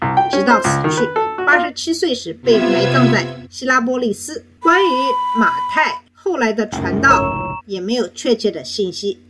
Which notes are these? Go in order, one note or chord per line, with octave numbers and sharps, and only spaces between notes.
C2
G5
C#4
C5
C#2
D#3
B4
A4
F#4
F4
C3 B3 F4 E5 E6 G#6
B5
F1 C#2 F#2 A2
G#1 C#5 A#5 C#6 E6 E7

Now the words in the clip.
直到死去。八十七岁时被埋葬在希拉波利斯。关于马太后来的传道。也没有确切的信息。